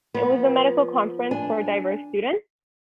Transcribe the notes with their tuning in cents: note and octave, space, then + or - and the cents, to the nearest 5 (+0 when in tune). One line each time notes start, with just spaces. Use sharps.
F3 +0 B3 -25
D4 -10 G#5 +0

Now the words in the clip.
It was a medical conference for diverse students,